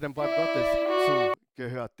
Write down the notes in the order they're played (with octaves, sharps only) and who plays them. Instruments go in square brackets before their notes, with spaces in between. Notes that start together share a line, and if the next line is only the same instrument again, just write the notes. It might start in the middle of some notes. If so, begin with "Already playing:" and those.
[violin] E4 [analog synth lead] D5
[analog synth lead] E5
D5
D5
[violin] F#4